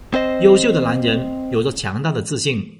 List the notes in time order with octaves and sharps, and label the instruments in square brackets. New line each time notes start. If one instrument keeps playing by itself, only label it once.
[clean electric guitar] C4 C5 D#5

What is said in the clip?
优秀的男人有着强大的自信，